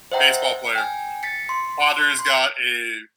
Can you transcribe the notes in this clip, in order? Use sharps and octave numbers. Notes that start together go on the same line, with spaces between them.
C5 D#5 E5 F#5 G5 A#5
G5 G#5
A6 B6 C#7
C6
C6